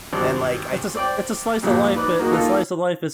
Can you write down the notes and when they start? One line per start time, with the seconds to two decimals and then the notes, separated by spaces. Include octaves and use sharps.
0.13 G#1 G2 C5 D5
0.95 C5 D5 G5
1.63 G2 A#2 F3
1.95 D#4 B4 D5 D6
2.19 A#3 D#4 F#4 G#4
2.32 A#3 D#4 F4 A4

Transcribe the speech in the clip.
and like It's a it's a slice of life, but the slice of life is